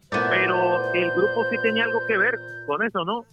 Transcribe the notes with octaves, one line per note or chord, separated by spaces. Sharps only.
A#2 A3 B3 E4 C5 D5 G6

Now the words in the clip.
pero el grupo sí tenía algo que ver con eso, ¿no?